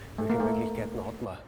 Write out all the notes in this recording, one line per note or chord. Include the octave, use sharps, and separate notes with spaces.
A3
A#3
A3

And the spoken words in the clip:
welche Möglichkeiten hat man.